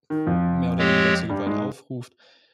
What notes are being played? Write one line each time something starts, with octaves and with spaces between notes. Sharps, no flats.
D#3
F2 F3
G#3 C4 G4 C#5
G2 G3
G#2 G#3